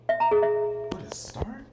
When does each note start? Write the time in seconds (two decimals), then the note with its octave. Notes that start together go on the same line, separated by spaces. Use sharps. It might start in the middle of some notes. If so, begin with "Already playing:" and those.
0.09 E5
0.20 A#5
0.31 G#4
0.43 E5